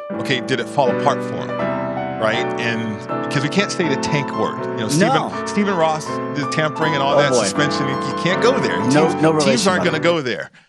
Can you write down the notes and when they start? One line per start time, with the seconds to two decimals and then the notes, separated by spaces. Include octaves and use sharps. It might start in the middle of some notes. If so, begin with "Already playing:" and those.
Already playing: D5
0.10 A2 E3 G3
0.85 B2 G3 B3 D4
1.49 D5
1.59 E2 C3 G3 E5
1.97 F#5
2.33 B2 F#3 A3 D4 G5
3.08 C3 E3 A3 D4 E6
3.33 E6
3.58 E6
3.83 A2 F#3 A3 C4 A5
4.03 A5
4.08 B5
4.33 C6
4.57 B2 F#3 A3 C4
5.32 F#2 F#3 A3 D6
5.69 B5
6.06 B2 A3 C4 C6
6.43 D6
6.76 A5
6.81 G2 E3 B3 B5
7.10 D6
7.19 E6
7.55 G2 E3 A3 D6
7.74 C6
7.93 C6
8.11 C6
8.30 G2 D3 F#3 A3 C4 D6
8.55 B5
8.70 B5
8.80 A5
8.97 F#5
9.05 G2 D3 F#3 G5
9.80 B2 G3 B3 D4